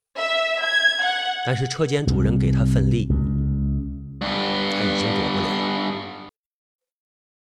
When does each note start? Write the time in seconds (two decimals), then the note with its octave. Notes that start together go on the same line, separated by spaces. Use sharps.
0.18 E5
0.63 G#6
1.01 F#5
2.07 C2
3.10 C#2
4.21 G2 B3